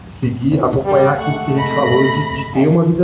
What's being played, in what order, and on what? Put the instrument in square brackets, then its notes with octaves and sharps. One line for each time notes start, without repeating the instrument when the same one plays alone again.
[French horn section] D2
G3
[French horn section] G#3 A3 [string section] F#5 C#6
[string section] C3 B5 A#6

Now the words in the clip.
Seguir, acompanhar aquilo que a gente falou de, de ter uma vida.